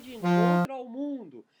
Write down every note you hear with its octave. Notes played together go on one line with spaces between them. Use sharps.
F3